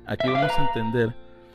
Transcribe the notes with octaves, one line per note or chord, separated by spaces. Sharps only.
E5
D6
F5
B4
A#5